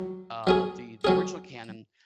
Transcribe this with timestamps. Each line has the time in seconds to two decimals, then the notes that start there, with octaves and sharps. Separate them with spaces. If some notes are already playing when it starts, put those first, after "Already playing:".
Already playing: F#3
0.47 F#3 C#4 G#4
1.04 F#3 C#4 G#4